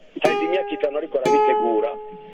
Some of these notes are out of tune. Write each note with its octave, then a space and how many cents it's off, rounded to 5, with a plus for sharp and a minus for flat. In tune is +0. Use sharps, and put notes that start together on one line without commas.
G#4 -35
G#4 +45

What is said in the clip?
hazi imyaka itanu ariko arabitegura